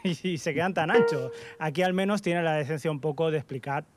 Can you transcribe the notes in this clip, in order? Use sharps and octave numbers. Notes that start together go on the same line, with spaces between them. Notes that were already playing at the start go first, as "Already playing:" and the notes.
A#4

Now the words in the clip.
Y se quedan tan anchos. Aquí al menos tiene la decencia un poco de explicar.